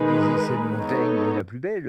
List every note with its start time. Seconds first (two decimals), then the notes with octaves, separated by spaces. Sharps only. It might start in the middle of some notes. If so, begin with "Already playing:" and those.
Already playing: D#3 G#3 D#4 G#4 B4
0.72 B3 D#4 A4 C#5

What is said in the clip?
des essais de Montaigne est la plus belle.